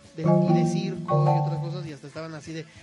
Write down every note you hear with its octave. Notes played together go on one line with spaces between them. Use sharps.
D#3 F#3 F4 C5 D#5 G#5
E3 A#3 E4 F4 G5
D3 D5 G5 C#6
C5 D5 F#5 G5 A5